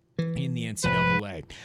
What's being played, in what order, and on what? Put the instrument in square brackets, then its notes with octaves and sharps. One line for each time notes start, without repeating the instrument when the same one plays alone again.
[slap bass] E3
[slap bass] F1 F3 [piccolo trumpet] B4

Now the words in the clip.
in the NCAA.